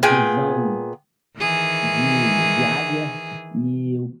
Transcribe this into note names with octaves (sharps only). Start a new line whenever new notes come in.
A#2 B3 G#4 G5 G#5
D#3 E3 G#4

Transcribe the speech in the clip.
visão de, de águia e o